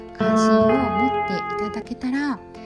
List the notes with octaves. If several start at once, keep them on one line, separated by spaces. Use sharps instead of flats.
A3
G#4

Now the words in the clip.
関心を持っていただけたら